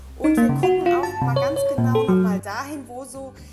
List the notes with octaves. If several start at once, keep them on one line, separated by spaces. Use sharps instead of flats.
D#4
A#3
C#3
F#4
F4
A5
C3
C#5
C#5
A#2
A4
F#3